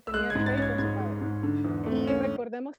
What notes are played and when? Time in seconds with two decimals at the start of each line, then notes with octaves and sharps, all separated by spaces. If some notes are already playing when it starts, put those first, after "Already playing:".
0.07 E6
0.14 G#3 F#6
0.30 G#6
0.35 G#2
0.46 A6
0.57 C#4 A6
0.62 G#6
0.78 G#2 G#6
1.00 G#3
1.21 G#2
1.43 D3
1.65 E2
1.86 A3
2.07 C#4